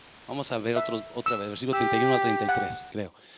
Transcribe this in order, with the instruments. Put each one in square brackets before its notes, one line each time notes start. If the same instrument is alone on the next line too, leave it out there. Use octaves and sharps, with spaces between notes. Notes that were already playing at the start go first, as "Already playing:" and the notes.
[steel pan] E5
E6
[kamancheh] G4 [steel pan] E6
[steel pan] F#5